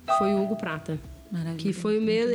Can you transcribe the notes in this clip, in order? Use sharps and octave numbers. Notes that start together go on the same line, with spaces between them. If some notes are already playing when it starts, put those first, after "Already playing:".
E5 G5 D#6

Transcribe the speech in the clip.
Foi o Hugo Prata. Maravilha. Que foi o mesmo.